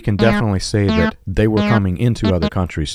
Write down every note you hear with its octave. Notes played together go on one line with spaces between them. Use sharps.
G#3
A3
G#3
A3
G#3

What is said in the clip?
can definitely say that they were coming into other countries